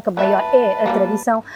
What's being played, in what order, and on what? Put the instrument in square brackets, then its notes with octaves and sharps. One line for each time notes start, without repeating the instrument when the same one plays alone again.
[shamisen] F#3 E5 [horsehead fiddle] B4 A5
[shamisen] G3 G#3 A#3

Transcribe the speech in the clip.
Campo Maior é a tradição,